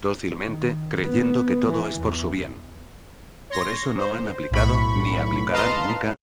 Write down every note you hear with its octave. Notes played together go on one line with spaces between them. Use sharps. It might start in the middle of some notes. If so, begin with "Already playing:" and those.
D#3
B3
E3
E2
C#5 C6 A#6
C5
B1 A2 B5 C#6
B4 D#5 F5 A5 A#5 C6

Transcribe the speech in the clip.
dócilmente, creyendo que todo es por su bien. Por eso no han aplicado, ni aplicarán nunca,